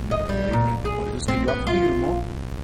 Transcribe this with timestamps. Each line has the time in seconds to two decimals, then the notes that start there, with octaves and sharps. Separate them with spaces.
0.11 D#5
0.29 G3
0.53 A#2
0.85 G#4
1.28 C4
1.48 B3
1.67 F4